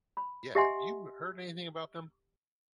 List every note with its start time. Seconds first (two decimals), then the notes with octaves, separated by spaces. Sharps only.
0.17 B5
0.55 G4 D#5 E5 F#5 G#5 C6